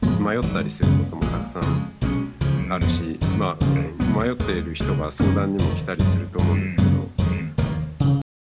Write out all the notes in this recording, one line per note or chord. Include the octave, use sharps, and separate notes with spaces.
G#2 F3 G#3 B3
G#1 G#2 F#3
F#2 C#3 G#3 B3
A#1 A#2 G#3
F2 C#3 G#3
B1 B2 G#3 C#4
C#2 C#3 F3
F2 F3 B3
G#1 F#2 D#3 F#3
D#2 C#3 F3 A#3
C#2 B2 F#3 B3
D#2 D#3 G#3
C#2 B2 G#3
F#2 D#3 A#3 C#4
F1 F2 D#3
F#2 F3 G#3
F#2 D#3 G#3
F#2 C#3 F#3 B3
F2 D#3 G#3
F1 D#2 D#3 A#3
C#3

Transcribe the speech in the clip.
迷ったりすることもたくさんうん。ある、し、まあ、迷っている人が相談にも来たりすると思うんですけど、うん。うん。